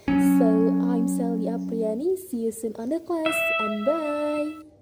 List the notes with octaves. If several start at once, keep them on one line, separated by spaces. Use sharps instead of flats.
F#3 C#4
E5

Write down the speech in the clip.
So, I'm Sally Apriani, see you soon on the class, and bye!